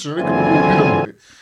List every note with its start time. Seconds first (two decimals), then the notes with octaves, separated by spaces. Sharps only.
0.18 F#1 D3 E3 C4 F4 G#5